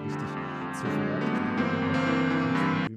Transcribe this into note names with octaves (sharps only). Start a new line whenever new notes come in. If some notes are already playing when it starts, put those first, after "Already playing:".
Already playing: D3 G3 A3
F2
F2
F2
D3 F#3 G#3
D3
A3 B3
G1
E3 A#3 C4
G1
A#3 C4
E3
E3
G2